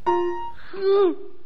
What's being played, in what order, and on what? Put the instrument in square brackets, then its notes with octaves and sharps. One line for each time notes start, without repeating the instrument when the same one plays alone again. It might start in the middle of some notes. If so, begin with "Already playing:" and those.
[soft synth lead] F4 [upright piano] A#5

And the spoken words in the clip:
哼，